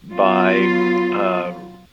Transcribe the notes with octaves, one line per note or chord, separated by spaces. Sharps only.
F#3 B3 F4